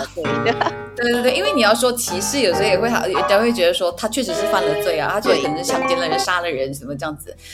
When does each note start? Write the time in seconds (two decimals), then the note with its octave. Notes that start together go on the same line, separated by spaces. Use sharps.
0.25 A#2 D3 G#4
1.14 B3
1.28 C#5
1.45 D5
2.07 G#1 A5
2.51 G1 E2 D#3 G4
2.74 D#3
3.14 D5 F#5 G#5 B5 C#6 D#6
4.29 E4 G#4 D#5
5.25 C#4 G4 A#4
5.45 G5
5.69 C4
5.82 G#5 C#6
6.12 G4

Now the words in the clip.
对对对对，因为你要说歧视，有时候也会好，人家会觉得说他确实是犯了罪啊，他确实可能是强奸了人、杀了人什么这样子。